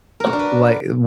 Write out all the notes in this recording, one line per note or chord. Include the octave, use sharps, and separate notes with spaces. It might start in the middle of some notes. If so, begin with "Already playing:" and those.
A#4
F#4
D4
B4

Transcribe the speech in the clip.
like